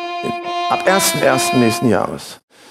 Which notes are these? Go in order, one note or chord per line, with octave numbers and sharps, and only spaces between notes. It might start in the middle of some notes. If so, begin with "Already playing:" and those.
Already playing: F4
F4
E4
F4